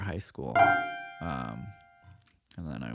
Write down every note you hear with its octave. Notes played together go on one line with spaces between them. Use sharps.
F5 G5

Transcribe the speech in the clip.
high school. Um, and then I